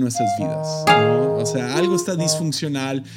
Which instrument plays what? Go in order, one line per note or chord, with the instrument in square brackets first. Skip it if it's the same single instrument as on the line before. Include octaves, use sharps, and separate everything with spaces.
[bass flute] F5
D#3
[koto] G#4 F5
[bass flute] F4
D#3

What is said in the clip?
nuestras vidas, ¿no? O sea, algo está disfuncional